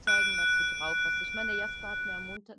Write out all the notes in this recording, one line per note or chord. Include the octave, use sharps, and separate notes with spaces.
F#6 D7